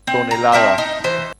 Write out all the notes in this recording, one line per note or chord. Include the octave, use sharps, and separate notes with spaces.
C4
A#5
C4 A#4 E5 A5
D#4
E3 C5